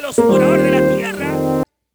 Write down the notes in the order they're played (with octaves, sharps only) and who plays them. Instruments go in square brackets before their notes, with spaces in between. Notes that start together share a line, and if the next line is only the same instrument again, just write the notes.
[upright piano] A#3
[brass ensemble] D#2 D#3 C4 F4 C5 [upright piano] G3
[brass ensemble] F2 D#3 C4